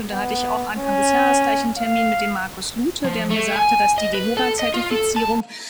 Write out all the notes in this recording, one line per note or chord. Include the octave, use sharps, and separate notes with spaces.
B3
C#4
F5
F3
A3
G#5
D#5
B4
A4
D#5
F4
A4
A5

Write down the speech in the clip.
Und da hatte ich auch Anfang des Jahres gleich einen Termin mit dem Markus Lute, der mir sagte, dass die DEHOGA-Zertifizierung